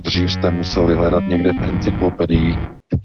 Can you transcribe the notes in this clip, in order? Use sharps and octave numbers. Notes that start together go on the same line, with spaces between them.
F#2
A#1 A2
G3
C4
D#1 B1 F2 G#2
F#1 C#2 G#2 E3